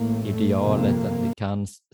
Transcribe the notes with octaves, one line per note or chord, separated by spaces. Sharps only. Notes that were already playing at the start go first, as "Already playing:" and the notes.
Already playing: A1 A2 A#3
A3
G1 F2 C3 A#3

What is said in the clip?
idealet, att vi kan